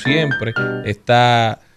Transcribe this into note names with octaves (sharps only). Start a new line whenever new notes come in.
D3 A3 E4 A6
G6
B2 G3 D4 F6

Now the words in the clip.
siempre, está